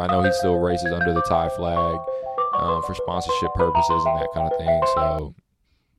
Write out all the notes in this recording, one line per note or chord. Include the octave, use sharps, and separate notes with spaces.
F5 D#6
C5 G6
F5
C5
F5
C5 G#6
F5 G6
C5 D6
E5 G5
C5
E5 G5
C5 C#6
E5 G5
C5
E5 G5
B4 D6
D5 F#5 C#6
B4 C6
D5 F#5
B4
D5 F#5
B4 C6
D5 F#5
B4 B5
E5 G5 A#5
B4 C6
E5 G5
B4
E5 G5
B4
E5 G5
C5 C6
E5 G5 E6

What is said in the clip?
I know he still races under the Thai flag um, for sponsorship purposes and that kind of thing. So